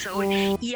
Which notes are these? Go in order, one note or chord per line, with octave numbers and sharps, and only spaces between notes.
G3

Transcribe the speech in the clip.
Saúl. Y